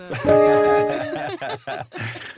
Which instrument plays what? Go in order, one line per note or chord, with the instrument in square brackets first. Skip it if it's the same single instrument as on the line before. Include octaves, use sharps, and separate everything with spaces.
[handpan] D4 D5 D#5 [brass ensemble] G#4